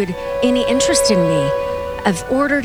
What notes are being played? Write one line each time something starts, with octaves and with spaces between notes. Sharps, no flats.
B4 C#5